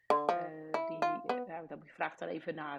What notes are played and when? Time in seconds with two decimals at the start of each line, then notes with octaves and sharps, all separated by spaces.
0.10 D3
0.29 F3
0.74 E4
1.02 F4
1.29 B3